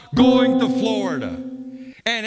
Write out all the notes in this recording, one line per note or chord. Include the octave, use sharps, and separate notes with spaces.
B3 C4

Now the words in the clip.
going to Florida. And